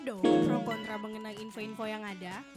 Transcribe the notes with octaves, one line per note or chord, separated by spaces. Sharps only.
D#3 F3 G#3 A#3 F4 C#5
B5